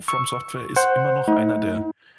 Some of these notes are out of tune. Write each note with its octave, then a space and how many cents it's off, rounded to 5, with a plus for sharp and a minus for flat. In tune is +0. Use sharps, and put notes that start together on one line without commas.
C#6 +0 E6 +0
C5 +5 F#5 +5
A3 +0 D#4 +40